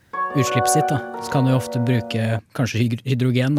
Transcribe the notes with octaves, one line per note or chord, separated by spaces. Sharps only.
F#3 C#5
B2 D5
F#3 F#5
B2 G5
A#2 F#5
A#2
F#3 A#4
A#2 B4